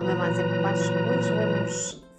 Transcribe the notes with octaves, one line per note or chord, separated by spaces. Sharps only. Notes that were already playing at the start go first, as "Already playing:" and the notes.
A#2 E3 F#3 B4 A#5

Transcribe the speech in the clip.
mamás e papás! Hoje vamos